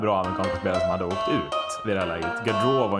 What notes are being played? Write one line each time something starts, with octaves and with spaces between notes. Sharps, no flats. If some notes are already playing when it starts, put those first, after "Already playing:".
D#4
C4
E5
A3
D#5
G3
A#3
A3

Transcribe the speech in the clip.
bra amerikanska spelare som hade åkt ut vid det här läget. Gaudreau var